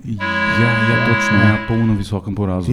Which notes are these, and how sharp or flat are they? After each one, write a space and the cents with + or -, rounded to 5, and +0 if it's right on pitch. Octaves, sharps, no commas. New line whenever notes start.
G#3 -5 E4 +0 C#5 +0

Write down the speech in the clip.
ja, ja, Ja, točno, ja. ja. ja, polno visokem porazu.